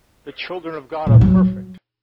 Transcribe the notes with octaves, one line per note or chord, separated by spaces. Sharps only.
A#2
F#2
F#3